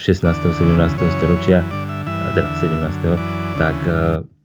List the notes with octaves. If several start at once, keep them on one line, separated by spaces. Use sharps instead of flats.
E2 D3 D5
D2 C#3 E3
F#2 C#3 E3 C#5
F#2 E3
G2 D3 D5
E5
G2 E3 E5
E2 D3
F#2 D3
F#2 E3 D5
D2 C#3 E3
G2 D3